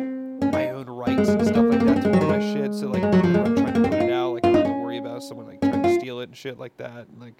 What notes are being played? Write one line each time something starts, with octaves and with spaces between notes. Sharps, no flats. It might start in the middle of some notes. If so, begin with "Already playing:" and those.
Already playing: C4
C#4
D#4
C4
G#3
G#3
A#3
G#3
A#3
C4
A#3
C#4
C4
G#3
F#3
D#3
G#3
F#3
G#3
F#3
F3
G#3
A#3
C#4
C4
A#3
C4
D#4
F4
F4
D#4
C#4
C#4
C#4
F4